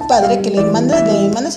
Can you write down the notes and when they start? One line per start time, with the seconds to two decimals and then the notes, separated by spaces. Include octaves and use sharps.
0.01 A5
0.12 G5
0.22 G3 F5
0.40 G3
0.57 E3 D5
0.74 E3
0.91 E3 E5
1.10 G3